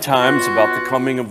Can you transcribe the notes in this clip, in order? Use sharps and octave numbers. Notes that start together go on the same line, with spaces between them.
B3 F4 F#4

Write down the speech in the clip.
times, about the coming of